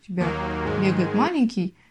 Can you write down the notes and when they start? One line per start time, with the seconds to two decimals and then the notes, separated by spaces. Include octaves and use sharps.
0.20 D#2 D#3 F#3 A#3
0.65 G#2 D#3 G#3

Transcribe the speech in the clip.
тебя бегает маленький,